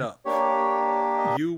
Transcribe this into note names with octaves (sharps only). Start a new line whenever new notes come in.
A#3 D4 G4 C#5
D#5